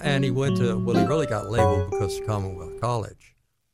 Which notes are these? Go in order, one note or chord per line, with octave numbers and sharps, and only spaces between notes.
F#3 C#4
A2 F#3
F3 G#3 C4 E4 G4 F5
D5 E6
F#2 G#4 C#5 F#5 B5
G4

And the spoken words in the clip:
And he went to, well, he really got labeled because of Commonwealth College.